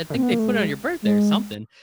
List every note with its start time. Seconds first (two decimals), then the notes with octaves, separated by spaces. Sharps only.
0.14 C4
0.23 B3
0.31 A#3
0.39 A3
0.49 G#3
1.02 G#3